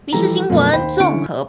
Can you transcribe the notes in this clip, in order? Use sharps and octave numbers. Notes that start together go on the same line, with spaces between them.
E3 F3 G3 A4 A#5
F#2 B2 F3 A3 B3
D#2 C5 G5 B5
D3 C#4 E4 C#6 D7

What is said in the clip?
民事新闻综合。